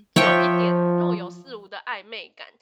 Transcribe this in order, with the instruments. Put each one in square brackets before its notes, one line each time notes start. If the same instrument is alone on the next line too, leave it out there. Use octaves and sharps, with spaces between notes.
[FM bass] F3 [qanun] C#5 E5 G5